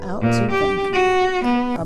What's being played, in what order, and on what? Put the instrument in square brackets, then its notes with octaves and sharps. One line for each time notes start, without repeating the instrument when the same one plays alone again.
[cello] A#2
G4
F#4
B3